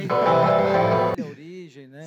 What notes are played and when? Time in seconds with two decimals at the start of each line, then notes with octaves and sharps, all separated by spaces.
0.10 B2 D3
0.26 C3 E3
0.43 G2
0.59 G2
0.74 F2 A2
0.91 B2